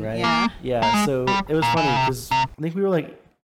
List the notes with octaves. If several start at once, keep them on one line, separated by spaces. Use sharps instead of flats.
A#3
A#3
G#3
G3
A#2
E3
C#3
C3
C3